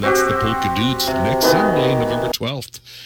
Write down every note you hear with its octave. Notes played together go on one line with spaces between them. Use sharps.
C4 F#4 G4
C3
D#3 E3 B3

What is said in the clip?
That's the Polka Dudes next Sunday, November 12th